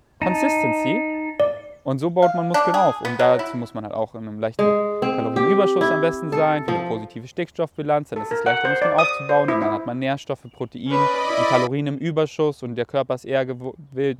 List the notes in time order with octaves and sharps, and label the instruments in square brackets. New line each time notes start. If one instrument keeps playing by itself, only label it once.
[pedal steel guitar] D#4 A5
[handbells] D5
[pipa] F5
D4
G#4
B3
F#3
E4
[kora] G#3
C4
G4
E4
A4
F3
[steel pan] A4
A#4
F#5
C5
D5
D#6
C5
E4
E4
[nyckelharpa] C#4 B4 [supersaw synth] D5 D#5 B5
[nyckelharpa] E4